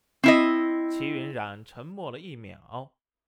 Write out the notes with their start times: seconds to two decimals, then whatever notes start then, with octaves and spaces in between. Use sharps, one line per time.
0.24 C4 E4 D#5